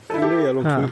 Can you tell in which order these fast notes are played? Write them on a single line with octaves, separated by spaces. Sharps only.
A4 E4 E5 G4